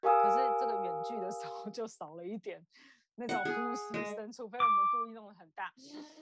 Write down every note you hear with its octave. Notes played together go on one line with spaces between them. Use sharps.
G4 A#4 F5 G#5 D#6 E6
F#5
G#4
G#3
D6